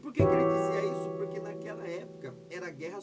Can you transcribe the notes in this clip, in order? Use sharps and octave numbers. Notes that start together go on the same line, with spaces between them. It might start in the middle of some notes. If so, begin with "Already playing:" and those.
E3 F#4 G4 B4 C#5 E5